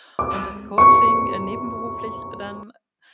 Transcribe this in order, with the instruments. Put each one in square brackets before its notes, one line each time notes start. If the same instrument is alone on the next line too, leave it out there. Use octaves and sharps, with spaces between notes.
[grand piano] D6
C#6